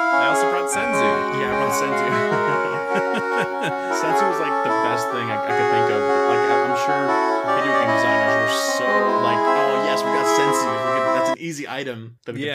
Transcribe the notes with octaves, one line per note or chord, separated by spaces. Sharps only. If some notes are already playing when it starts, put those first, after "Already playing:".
Already playing: E4 F5
C#4
G#4
C#4
C#4 G5
G#3
F#4
G#3
C#4 G5
G#3 F#5
F#4 F5
G#3 E5
F#4 A#4
C#4
C#4
F#4
F#4
C#4
C#4
F#4
E4 A#4
A4
C#4 G#4
A4
G4
C#4
E4
C#4
G4
C#4
F#4 G#4
C#4
C#4
F#4
F#4
C#4
C#4
F#4
E4 A4
C#4
G4 D5
D#5
C#4
D5
E4 D#5
C#4
G4
C#4
C4
G#3
E4
G#4
C4 E5
G#3
E4
G#4
E4
C4
G4
C4
E4